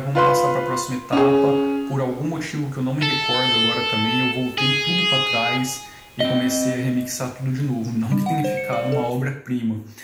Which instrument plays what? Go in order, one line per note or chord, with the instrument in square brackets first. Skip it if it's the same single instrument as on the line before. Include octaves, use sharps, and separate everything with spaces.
[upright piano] F4 B4 C6
C#4 G#4
[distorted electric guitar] A4
G#4
[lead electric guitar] C4 D#5
[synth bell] G3
F#5
C5
C#7
D5
A4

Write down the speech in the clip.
vamos passar para a próxima etapa. Por algum motivo que eu não me recordo agora também, eu voltei tudo para trás e comecei a remixar tudo de novo. Não que tenha ficado uma obra-prima,